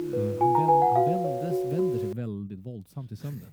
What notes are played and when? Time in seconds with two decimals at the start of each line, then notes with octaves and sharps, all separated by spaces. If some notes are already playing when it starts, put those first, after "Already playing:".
Already playing: D#4 F4
0.13 B4
0.41 F4 G#5
0.55 A#5
0.68 B4 G#5
0.82 F#5
0.96 F#4 F5
1.24 C#5
1.51 F#4
1.78 F#4